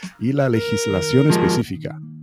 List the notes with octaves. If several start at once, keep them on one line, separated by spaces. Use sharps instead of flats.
A#4
F3 G#3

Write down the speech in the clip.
y la legislación específica.